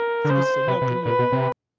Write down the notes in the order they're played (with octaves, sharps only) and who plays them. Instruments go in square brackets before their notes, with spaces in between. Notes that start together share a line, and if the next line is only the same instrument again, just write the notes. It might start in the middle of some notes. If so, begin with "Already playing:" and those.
Already playing: [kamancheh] A#4
[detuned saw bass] D3
[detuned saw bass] C#3 [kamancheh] C5
[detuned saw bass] C3 [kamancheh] B4
[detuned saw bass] C3
B2
[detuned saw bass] A#2 [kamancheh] B4
[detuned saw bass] B2
C3